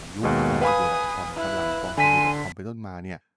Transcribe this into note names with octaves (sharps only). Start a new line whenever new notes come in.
D#2 B2 G#3
B4 F5 G#5 B5 D#6
E4 F#6
D3 G#5 C6 B6